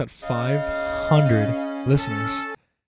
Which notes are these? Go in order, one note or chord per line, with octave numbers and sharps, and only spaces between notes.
C#3 D#5 F5
C#4
A4